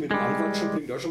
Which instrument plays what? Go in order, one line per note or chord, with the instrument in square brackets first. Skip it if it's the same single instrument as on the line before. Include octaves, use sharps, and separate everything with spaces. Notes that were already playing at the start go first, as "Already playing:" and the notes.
[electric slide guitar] G3 G#3